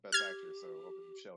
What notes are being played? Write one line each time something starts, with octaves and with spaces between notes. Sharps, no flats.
G4 F6 G#6